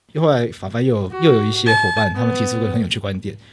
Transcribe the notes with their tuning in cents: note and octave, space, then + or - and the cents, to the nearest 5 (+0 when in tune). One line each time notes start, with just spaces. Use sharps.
F#4 +20
A5 -35
B3 +25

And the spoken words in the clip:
又后来法白又又有一些伙伴，他们提出个很有趣观点，